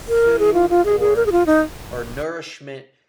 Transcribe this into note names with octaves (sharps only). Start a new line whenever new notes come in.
A#4
G#4
F4
F4
G#4
G#4
A#4
G#4
F4
D#4